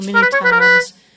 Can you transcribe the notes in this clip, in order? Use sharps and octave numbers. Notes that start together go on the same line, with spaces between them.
A#4
B4
C#5
B4
A#4
B4